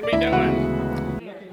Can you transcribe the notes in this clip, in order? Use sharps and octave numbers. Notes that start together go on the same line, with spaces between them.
D5
D2 E4 E5
C#3 E3 G#3 B3 F#4 F#5